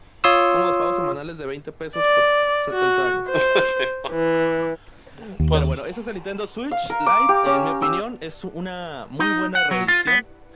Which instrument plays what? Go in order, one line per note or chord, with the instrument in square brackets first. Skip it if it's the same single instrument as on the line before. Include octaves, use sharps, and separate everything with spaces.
[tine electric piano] F4 C#5 C6 D#6 E6
[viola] D5
F#4
C5
E3
[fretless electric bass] D#2
[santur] F5
A#4
D6
G4
C#4
E6
[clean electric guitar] D#4
F#5
F#3
F4
B3